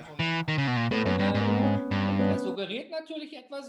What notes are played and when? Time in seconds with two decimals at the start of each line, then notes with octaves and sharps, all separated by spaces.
0.20 E3
0.48 D#3
0.58 C#3
0.67 B2
0.76 A#2
0.91 A2 A3 B3
1.06 F#2 B3 C#4
1.19 G2
1.34 G#2
1.40 A#3
1.48 B3
1.55 C4
1.63 B3 C#4
1.91 G2
2.09 D4
2.19 B3 C#4